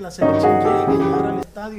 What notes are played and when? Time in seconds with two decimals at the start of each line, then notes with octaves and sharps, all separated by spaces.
0.21 G2 D#3 F#3 C#4 D#4
0.43 F#4 G#4
0.65 G4 A4
0.87 F#2 C#3 E3 G#4
1.00 G4
1.13 F#4 G#4